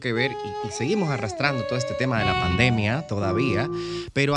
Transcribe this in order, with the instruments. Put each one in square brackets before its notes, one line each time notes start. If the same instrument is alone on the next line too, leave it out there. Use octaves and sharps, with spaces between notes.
[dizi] G#4
[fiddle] C#5
[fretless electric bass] E1 C2 [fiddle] F#4
[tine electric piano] A1 F4 D6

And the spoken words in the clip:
que ver y, y seguimos arrastrando todo este tema de la pandemia todavía, pero